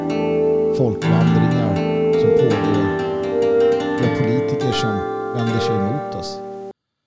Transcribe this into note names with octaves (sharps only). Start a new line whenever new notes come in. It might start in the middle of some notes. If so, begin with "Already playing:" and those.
Already playing: E2 E3 G3 D4
A3
E2 E3 G3
C4
D4
C4
A3
A#3
D4
G2 E3 G3 C4
C4
D4
C4
A#3
A#3
C4
C4
D4
A2 F3
G4
F4
F4
A#2 G3 G4